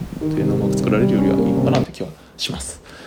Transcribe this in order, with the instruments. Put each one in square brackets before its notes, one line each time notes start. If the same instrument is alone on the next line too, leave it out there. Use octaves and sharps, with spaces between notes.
[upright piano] D#3
C3
G3
C3
G3
C#4
A#3
C3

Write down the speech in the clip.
でノーマーク作られるよりはいいのかなという気はします。